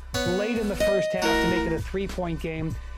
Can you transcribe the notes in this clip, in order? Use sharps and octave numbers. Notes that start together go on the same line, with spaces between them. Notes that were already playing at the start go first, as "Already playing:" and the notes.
B3 C#5
D#5
A3 E4 F#4 A#4 A#6